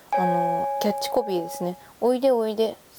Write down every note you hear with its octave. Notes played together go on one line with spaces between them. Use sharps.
C#5 G#5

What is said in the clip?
あのキャッチコピーですね「おいでおいで